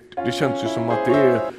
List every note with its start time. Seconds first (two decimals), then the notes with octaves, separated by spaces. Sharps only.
0.17 C#4 F4
0.41 C#4
0.65 E4
0.90 G#4 C5
1.09 C#5
1.14 C5 E5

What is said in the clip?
det känns ju som att det är